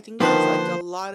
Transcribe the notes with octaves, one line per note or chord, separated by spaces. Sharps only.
D3 D#3 F3 A#3 B4 C5 A5 F#6